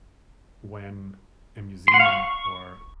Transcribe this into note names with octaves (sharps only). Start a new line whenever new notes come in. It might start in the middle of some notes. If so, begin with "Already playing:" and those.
C6
F#5
F5
C#6